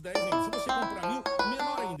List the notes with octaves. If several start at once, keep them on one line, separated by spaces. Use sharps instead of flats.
D5
E4
D5
C4
E4
F3
C#5
B4
D4
F#3